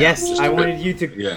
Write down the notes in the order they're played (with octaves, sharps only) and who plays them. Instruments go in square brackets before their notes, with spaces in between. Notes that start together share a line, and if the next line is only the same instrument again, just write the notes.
[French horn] F4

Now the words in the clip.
Yes, I wanted you to yeah.